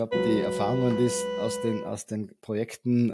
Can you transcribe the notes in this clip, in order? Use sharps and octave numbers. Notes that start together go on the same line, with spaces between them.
C#2 F#3 B4